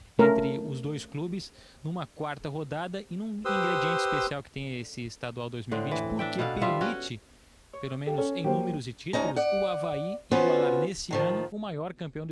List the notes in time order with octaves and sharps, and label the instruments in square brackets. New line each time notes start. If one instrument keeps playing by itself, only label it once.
[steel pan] A3 C#4 A#4
[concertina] G4 B4 C5 C6 D#6 E6
[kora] A2 D3 C4
E3
D4 E5 G5
B2 B3 A4 F5
F3 G3 F4 E5
C#4 F#4 C#5
[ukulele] C#5
[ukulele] G4 F5 [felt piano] A4
[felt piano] C#4 A4 [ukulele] C#5
[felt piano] F#3 A#3 C5 [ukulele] G4
[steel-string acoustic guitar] D2 C#4 D#4 A#5
D5 F#5
B3 C#4 F4 F#4 B4 C5
A2 D#3 F3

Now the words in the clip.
entre os dois clubes numa quarta rodada e num ingrediente especial que tem esse estadual 2020, porque permite pelo menos em números e títulos, o Havaí igualar nesse ano o maior campeão do